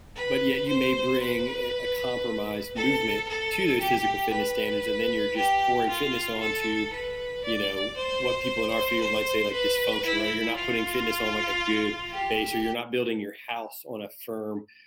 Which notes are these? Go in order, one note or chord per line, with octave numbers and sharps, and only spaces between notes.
B4
C5
B4
A4
A4
G4
B4
G4
F4
A4
B4
D5
C5
C5
B4
E4
F4
G4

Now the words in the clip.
but yet you may bring a compromised movement to those physical fitness standards and then you're just pouring fitness onto you know what people in our field might say like dysfunction right? You're not putting fitness on like a good base or you're not building your house on a firm